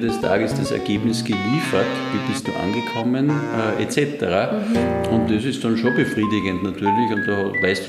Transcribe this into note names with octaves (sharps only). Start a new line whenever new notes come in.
G4
A#4
C4
C#3
C#5
F#4
A2
B2
F#4
C3
A#4
A#2
F2 A#2 G3
G#6
C6
A5
G#6
B6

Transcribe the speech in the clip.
des Tages das Ergebnis geliefert, wie bist du angekommen, äh, etc. Mhm. Und das ist dann schon befriedigend natürlich und da weißt